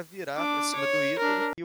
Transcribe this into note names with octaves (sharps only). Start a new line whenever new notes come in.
D4 D6
C#5
D4 A#4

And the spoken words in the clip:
virar para cima do Ítalo. E